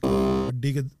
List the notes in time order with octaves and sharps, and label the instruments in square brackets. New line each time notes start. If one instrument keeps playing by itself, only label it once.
[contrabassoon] C2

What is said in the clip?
کا ہے جو ہڈی کے